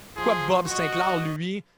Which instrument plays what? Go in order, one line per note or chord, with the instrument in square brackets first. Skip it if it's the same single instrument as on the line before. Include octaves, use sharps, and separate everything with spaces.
[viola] F3 C6 [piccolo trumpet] G#4
[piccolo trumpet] F#4 [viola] D#5 C#6